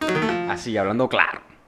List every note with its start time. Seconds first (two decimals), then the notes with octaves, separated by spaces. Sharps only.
0.01 D#4
0.08 F#3
0.15 D#3
0.22 A3
0.29 F3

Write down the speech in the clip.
Así, hablando claro.